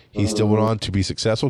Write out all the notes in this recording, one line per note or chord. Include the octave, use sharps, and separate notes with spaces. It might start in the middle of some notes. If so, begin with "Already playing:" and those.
G#2
A2
G#2